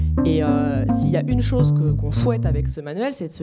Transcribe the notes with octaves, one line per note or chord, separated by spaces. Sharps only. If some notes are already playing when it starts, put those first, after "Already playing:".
Already playing: D#2
E1 C4 D4
G#1 B3 C#4
G#1
A#3 C4
D3
G#1
D3
G#1
A#2
C2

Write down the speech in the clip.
Et euh, s'il y a une chose qu'on souhaite avec ce manuel, c'est de se